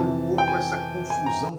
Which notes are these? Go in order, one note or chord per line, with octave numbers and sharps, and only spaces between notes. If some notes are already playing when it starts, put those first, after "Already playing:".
Already playing: F2 C3 E3 A5
G5
G#5
G#5
A#5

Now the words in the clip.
um pouco essa confusão